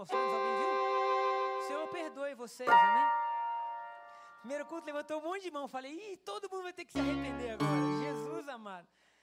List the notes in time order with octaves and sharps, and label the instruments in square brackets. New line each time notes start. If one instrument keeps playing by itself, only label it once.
[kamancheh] G4 C5
[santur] D5 F5 A5 A#5
[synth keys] C#2 C#4 F4
[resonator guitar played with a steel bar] D3 [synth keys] G5 C#6